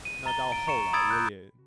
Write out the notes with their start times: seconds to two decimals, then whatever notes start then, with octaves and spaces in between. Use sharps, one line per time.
0.05 D#7
0.26 A#5 A6 G7
0.52 D7
0.67 A#5 C#6 C#7 E7
0.93 B5 D#6 E6 G#6 A6 D7
1.10 F#6 G6